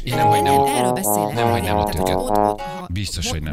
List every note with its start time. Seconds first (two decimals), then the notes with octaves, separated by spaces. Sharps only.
0.12 D#3 G#3 C#4 G#4
0.43 C#3
0.74 B2
1.04 G#2
1.35 A#2 A#3 D#4 G#4 B4
1.66 G#2
1.97 F#2
2.28 G#2
2.58 F#3 C#4 F#4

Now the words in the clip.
Igen. Én nem hagynám nem, ott. erről beszélek. Nem hagynám ott őket. Ott, ott, Biztos, hogy nem.